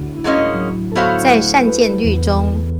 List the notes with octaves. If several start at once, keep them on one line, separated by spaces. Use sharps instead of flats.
F#3 G#3 A#3 C#4 D#5
B3 E4 F#4 C5 C#5 F5